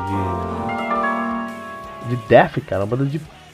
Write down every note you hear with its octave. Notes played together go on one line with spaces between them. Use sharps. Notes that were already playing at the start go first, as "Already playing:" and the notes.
Already playing: G4 A#4
A2 F3 A#3
A#2 G3 A#3
F5
E5
A#2 G3 A#3 D5
C#5